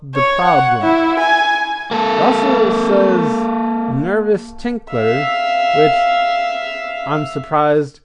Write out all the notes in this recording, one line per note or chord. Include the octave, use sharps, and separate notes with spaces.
C#5
F#5
E4
G#5
A#3 A4
E5 F5